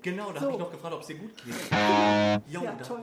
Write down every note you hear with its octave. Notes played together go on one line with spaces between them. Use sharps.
E2 G#2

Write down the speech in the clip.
Genau, da so, habe ich noch gefragt, ob es dir gut geht. Genau. Jo, ja, toll.